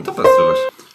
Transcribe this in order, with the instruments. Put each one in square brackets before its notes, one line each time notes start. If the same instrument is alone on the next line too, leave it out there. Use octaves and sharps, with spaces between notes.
[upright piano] C5